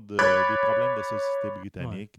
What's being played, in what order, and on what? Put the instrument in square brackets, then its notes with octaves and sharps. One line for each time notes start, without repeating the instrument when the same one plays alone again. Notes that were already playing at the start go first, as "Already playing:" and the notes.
[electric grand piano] C#5 B5 D6 F#6 G#6 A6